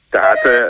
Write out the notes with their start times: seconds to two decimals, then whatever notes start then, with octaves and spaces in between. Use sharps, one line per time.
0.22 E5
0.34 D#5